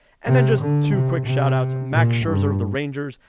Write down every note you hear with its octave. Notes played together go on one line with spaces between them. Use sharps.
C3
D3
C3
C3
A#2
G2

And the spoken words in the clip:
And then just two quick shout outs. Max Scherzer of the Rangers.